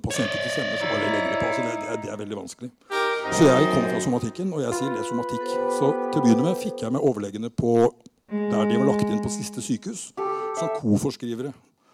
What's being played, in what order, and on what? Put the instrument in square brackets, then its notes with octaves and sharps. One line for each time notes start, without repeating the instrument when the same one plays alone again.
[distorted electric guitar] C#5 D5
[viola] D#4 E4
[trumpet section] D#4 G4 A#4
[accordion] F#2 [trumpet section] C4 D#4
[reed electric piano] F4 [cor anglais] B4
[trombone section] B3 G4 [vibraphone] A4 C5
[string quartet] G#3
[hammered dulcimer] G4 A4
E5